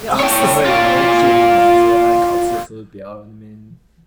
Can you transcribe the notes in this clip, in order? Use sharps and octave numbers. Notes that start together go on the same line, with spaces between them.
C#5 G5
F4 D5